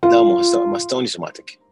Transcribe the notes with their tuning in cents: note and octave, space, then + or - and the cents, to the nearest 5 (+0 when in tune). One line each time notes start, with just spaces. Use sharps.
F4 -15